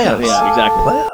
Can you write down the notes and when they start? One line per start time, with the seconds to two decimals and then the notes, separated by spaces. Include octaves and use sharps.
0.23 D6
0.29 F5
0.35 G#5
0.40 A4